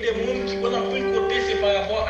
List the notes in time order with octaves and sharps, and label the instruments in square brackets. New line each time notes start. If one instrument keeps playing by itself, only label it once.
[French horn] G3
[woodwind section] G4